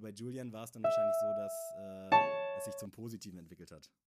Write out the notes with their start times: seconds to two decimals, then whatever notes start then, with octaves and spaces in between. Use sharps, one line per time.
0.84 E5
2.12 C#5 A5